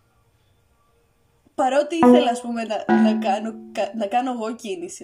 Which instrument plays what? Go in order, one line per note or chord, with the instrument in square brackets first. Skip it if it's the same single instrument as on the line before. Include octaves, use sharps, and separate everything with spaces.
[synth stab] B3
[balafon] A3 [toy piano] D4 F4 F#5